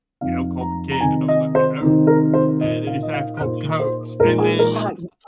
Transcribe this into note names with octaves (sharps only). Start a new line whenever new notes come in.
F2 F3 C4 D#4 F5
A#5
A#5
C3 D#3 C4 D#4 G#5
D#5
C5
C3 D#3 C4 D#4
A#4
C5
A#2 A#3 D#4 D#5
F5
D#5
F5
A#2 A#3 D#4 C5
C5
A#2 G#3 D#4 A#4
G#4
A#4